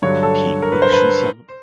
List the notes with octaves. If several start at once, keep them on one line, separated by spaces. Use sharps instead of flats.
G2 D3 F#3 C#5
A4
A#4
B4
C5
B4